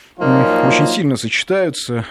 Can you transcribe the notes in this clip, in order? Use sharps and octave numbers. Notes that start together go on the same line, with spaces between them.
A#2 F3 F#3 A#3 D#4 F4